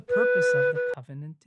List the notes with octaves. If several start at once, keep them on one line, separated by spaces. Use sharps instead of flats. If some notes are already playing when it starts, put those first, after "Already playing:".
B4
B4